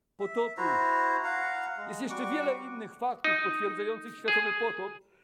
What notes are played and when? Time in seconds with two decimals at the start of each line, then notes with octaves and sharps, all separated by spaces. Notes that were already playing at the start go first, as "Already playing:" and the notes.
0.20 E5
0.57 E4 F#4 C5 A#5
1.24 F5 F#5 A#5
1.77 G#3
2.09 G3 F#4 C#6 D6
3.24 D#4
4.28 G#4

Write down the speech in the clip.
potopu. Jest jeszcze wiele innych faktów potwierdzających światowy potop,